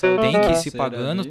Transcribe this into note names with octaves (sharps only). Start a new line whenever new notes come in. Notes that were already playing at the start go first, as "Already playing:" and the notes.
F#3
A3
G#3
E3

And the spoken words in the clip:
tem que ir se pagando, ali.